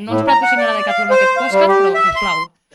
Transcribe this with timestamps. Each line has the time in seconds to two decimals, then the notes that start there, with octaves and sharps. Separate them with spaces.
0.08 A2
0.28 A#5
0.43 F#5
0.58 D5
0.88 F5
1.11 C5
1.37 F5
1.51 G3
1.69 G4
1.94 E5
2.16 C6